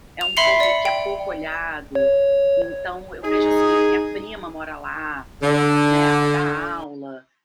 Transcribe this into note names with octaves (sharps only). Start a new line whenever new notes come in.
F7
E5 B5 C6 C7 C#7
D5 C#7
G5
C#5
D#4 G#4
D3